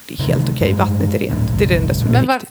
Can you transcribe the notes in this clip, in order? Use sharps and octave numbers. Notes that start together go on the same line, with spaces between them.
C3 D#3 E3 G#3
G2 G#3
D#1 A2 D3
F#1 B1 G#2
A#2 B3 C4